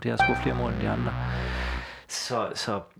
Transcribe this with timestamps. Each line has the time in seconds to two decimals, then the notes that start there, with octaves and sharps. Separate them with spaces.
0.20 B1 G5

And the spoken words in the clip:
Det har at score flere mål end de andre. Så, så,